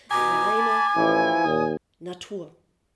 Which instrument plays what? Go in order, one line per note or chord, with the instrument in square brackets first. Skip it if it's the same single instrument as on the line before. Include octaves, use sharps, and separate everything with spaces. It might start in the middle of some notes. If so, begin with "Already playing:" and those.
[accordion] B2 A#5 D#6 [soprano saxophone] G#5 [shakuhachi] D6
[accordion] A5 B5
[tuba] A1 [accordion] E3 F3 E4
[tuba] D#2 [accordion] A#2 D#6